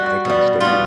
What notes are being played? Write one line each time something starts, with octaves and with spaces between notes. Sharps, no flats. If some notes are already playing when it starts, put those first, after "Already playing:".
Already playing: G3 F#4
B2 G3
B2 G3 F4